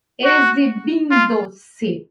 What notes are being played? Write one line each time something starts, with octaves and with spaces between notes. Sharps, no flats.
F#4
F4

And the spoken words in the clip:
exibindo-se